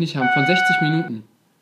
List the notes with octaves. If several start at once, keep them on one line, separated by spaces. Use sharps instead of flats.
F#5